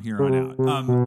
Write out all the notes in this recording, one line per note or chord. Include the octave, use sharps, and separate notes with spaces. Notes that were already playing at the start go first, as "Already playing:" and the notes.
C#3
C3
C3
B2